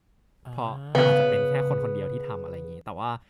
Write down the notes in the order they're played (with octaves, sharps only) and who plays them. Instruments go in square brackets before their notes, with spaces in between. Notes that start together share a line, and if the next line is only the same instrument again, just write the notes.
[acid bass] C#3 [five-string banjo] B3